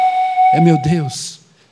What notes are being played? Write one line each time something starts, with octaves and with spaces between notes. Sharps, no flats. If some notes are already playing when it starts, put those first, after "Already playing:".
Already playing: F#5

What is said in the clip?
é meu Deus.